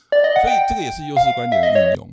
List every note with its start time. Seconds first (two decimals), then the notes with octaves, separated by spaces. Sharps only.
0.12 D5
0.24 D#5
0.36 F#5
0.47 G5
1.17 F5
1.52 E5
1.63 D#5
1.75 C#5